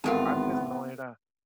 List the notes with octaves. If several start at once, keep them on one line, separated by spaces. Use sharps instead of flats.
G#1 E2 A2 B3 D#4 F4 A4 A#4